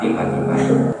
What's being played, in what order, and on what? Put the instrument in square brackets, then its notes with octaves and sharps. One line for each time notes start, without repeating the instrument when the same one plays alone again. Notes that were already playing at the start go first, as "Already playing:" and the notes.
[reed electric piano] C#3 [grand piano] A#3
[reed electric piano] C#3 [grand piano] G#3
[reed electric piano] F3 [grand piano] G#3
[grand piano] G#3 [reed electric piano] C4
[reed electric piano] C#3 [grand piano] A#3